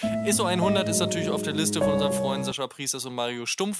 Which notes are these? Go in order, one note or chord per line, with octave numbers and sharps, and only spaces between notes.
A2 E5
A2
G#2 D#5
F#3
G#2
G#2
C2 C#5
C2